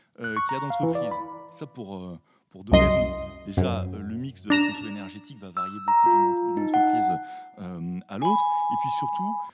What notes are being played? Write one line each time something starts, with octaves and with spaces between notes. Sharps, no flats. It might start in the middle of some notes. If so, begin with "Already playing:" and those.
F#6
C#6
A#5
F5
E3
D5
B5
C2 F#2 D#5 C6
F#2
D4 A#5 E7
E6
A#5
F4
D#4
F#5
G#5 B5